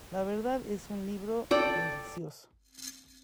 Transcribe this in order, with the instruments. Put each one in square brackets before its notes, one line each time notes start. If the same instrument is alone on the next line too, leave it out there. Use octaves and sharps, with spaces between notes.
[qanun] A4 D5 G5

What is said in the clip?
La verdad es un libro delicioso.